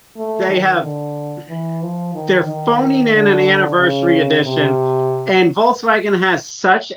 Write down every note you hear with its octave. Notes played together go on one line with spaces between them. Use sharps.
A3
D#3
D3
E3
F3
D#3
D#3
D3
C#3
C3